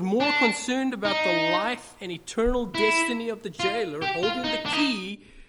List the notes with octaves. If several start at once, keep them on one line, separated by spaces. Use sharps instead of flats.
D4
D#4
E4
F4
G4
F4
D#4
D4
D#4